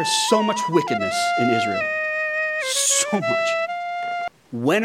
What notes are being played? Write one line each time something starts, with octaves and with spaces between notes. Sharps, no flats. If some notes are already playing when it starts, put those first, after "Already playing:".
Already playing: A5
B5
A#5
B5
B5
F5
E5
F5
E5
D#5
C5
C#5
C#5
D5
E5
F5